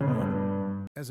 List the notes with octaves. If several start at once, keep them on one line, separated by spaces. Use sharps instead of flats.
C#3
B2
A2
G2